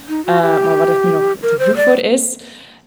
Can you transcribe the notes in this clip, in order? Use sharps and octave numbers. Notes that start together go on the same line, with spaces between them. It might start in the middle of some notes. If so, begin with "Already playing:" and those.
D#4
F#4
G4
A#4
C5
D5